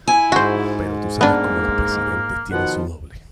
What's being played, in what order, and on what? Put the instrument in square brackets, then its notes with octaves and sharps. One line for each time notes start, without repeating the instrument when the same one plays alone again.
[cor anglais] E4 [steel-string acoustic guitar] G#5
[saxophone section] G#2 [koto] F#4 C5
[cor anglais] A#3 [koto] B3 D4
[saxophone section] B2 D#3 F3 [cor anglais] F#5